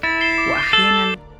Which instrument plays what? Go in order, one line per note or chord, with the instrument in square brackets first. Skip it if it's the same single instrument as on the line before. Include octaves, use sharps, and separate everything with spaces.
[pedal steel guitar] E4 [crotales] A6
[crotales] C7 E7 G7
D6
G6 C7 G7
[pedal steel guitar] A4 [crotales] A6
[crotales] C7 G7